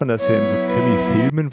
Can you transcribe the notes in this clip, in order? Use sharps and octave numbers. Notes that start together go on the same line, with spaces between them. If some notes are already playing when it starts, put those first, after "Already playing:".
F#3 B3 E4 C#5
B4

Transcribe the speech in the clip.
man das ja in so Krimi-Filmen,